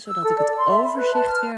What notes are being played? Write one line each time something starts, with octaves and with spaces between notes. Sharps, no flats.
E6
A4
D5
C6
E5
B5
B4
A5
F6